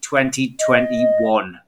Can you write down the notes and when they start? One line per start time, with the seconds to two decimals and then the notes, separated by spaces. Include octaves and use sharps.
0.59 D#5